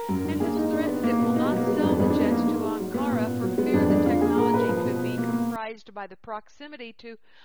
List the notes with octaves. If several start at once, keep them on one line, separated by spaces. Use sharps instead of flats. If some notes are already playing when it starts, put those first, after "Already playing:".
Already playing: A#4
F#2
D3
A#3 G#4
G#2 D#4
G#2 D4
D#3 B3
A#3
B2 B3
B2 D#4
B3
F#3
A#3
G#3 B3
D4
F2
B3
F2 B3
D4
D#3
B3
A#3
G#2
G#2
F#3
A#3 B3
A#2
A#2
F#3
G#3 B3
B3
F2 D4
F2 D4
D3 F4
A#3 G#4
A#2 A#4
A#2 B4
F3
B2
B2
A#3
A#3